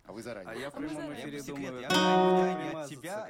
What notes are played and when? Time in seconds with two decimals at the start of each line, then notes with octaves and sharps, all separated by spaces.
1.90 F#3 D#4 F#4